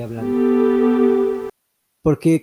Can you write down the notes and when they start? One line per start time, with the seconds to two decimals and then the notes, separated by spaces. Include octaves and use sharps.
0.16 B3 G4 A4